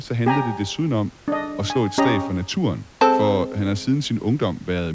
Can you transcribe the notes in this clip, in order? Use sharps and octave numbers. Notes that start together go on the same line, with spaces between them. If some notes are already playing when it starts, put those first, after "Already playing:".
G4 G#5 A#5
D4 D#5
G#5
C#4 G4 D#5 A#5
G#3 C4 A4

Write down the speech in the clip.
så handlede det desuden om at slå et slag for naturen, for han har siden sin ungdom været